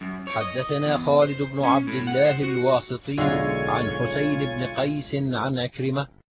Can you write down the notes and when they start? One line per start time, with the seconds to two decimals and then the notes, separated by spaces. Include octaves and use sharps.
0.01 F#2
0.27 C#5
0.41 D#5
0.86 E2
1.22 C5
1.63 C#4
1.87 A2
2.07 F#5
2.25 C5
2.43 F#4
3.18 B1 D3 G#3 F4 C#5 F5 G#5 C#6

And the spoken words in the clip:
حدثنا خالد بن عبد الله الواسطي عن حسين بن قيس عن عكرمة